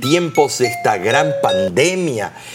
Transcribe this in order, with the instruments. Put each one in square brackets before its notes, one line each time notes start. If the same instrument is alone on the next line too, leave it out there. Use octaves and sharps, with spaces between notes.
[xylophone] E6
C#7
F5
C#5
C#5